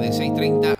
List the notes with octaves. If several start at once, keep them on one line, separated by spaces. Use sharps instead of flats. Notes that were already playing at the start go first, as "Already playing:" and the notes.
Already playing: G#2 D#3 A#3
G#4